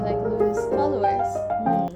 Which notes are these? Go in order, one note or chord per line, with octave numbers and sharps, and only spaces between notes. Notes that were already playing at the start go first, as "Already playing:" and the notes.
Already playing: C2 A#2 F3 G#3
G#4
A#4
G#4
A#4
G2 G3 C5
C5
G5
F5
D#5
F5
C#3 F3 G5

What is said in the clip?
like lose followers. Hmm,